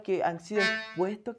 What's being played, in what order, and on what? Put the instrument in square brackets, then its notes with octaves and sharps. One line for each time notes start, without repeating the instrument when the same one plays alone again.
[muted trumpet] A3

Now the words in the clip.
que han sido expuestos